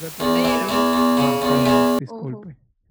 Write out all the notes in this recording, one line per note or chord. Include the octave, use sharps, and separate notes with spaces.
E2
E3
E2 E3
E2
C#3
E2
E2 E3